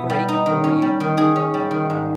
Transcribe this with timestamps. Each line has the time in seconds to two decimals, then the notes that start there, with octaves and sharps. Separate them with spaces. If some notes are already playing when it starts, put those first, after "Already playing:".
Already playing: B2 B3 E4
0.10 G3
0.28 D#4
0.46 D#3
0.64 C#4
0.82 G3
1.00 D#3
1.17 D#3 G#4
1.36 C#4
1.54 G3
1.71 D#3
1.90 G#2